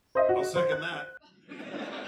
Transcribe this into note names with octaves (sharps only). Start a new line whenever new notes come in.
C5 D#5 E5
F#4
C5
F#6